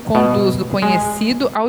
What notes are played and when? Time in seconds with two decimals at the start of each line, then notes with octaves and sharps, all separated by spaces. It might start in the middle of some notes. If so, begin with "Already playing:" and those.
0.15 B2
0.82 G#3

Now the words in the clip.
conduz do conhecido ao